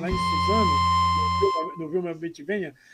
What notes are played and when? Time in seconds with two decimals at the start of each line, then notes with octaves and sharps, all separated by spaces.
0.11 F2 C6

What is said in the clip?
lá em Suzano, no Vilma Bit Venha,